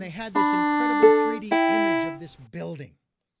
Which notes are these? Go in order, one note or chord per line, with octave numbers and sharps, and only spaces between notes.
D4 B5
A4
E4 G5